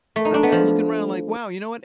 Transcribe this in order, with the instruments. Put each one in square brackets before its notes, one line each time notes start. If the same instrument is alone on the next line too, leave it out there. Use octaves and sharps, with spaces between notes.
[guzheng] A3
D#4
D4
B3
F3